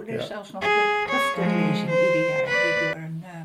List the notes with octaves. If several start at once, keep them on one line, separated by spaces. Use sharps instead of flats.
G#4
C#5
F3 G#3
C5
B4 D5